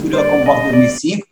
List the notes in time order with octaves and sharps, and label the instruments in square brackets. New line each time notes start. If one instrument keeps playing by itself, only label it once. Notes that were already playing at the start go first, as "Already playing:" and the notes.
Already playing: [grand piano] D3 G3 A#3
[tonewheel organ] C5
D5
D#5
D5